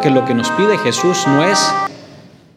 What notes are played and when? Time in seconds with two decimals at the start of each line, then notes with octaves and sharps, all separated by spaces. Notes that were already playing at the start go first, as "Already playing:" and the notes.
Already playing: C4
0.15 C5
0.42 D#4
0.69 C5
0.97 G4
1.24 D#4
1.51 G4